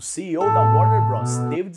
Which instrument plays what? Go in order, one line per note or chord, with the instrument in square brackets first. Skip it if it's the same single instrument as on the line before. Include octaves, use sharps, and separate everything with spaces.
[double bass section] A2 [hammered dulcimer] A4
[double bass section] B2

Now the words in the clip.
CEO da Warner Bros., David